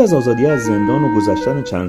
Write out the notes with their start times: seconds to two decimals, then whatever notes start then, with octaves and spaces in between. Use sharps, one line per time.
0.08 G#5
0.48 A#4
0.64 D#4
1.40 B4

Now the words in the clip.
از آزادی از زندان و گذشتن چند